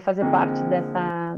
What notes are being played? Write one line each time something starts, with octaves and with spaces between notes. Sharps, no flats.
D3 F3 A#3 C4 D#4 G#4